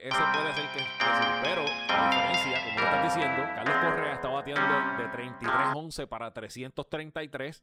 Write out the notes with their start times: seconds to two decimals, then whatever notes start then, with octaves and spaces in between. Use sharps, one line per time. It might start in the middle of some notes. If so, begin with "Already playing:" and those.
0.11 C3 G3 C4 G5
0.34 G#5
0.57 G5
0.78 G5
1.00 A#2 G#3 C4 G5
1.22 G5
1.45 G#5
1.67 G#5
1.89 F2 C3 G3 C4 G5
2.12 F5
2.34 F5
2.56 E5
2.77 F2 E3 G3 A#4
3.22 E4
3.66 E2 E3 G#3 C4
4.56 C3 G3 C4 C#4
5.44 C3 F3 G#3